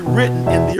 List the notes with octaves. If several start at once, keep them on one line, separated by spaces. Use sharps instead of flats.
B2
E2 E5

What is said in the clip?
written in the